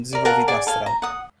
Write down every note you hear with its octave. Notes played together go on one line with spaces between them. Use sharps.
A#4 D5
A#4 F5 F#5 A5
G#4 D5 F#5 D6
A4 F5 G#5
A#5
F#5 D#6